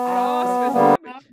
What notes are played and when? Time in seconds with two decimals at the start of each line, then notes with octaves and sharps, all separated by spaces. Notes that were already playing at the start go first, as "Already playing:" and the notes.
Already playing: B3
0.66 C#4
0.72 D3 G3 A#3 B3